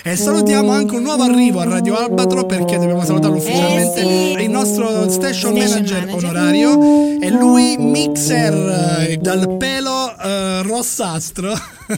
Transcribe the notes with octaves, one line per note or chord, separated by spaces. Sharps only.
G#3
B3
A#3
F#3
F3
D#3
F3
F#3
G#3
F#3
G#3
D4
B3
D3
D#3
D#3
F#3